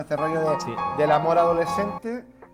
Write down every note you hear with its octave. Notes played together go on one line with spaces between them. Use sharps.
G#5 C#6
F3
A#5 D#6
F2 G#5 C#6
F5 A#5
F3
G#5 C#6
F2 G#5 C#6